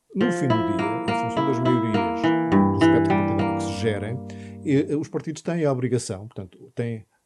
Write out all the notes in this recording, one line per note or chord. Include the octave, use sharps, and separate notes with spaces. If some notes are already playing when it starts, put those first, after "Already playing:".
F3
E4
A#3
A#3
E4
E4
A#3
E3
G2
E3
G3
A#3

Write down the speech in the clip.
No fim do dia, em função das maiorias do espectro partidário que se gerem, os partidos têm a obrigação, portanto, têm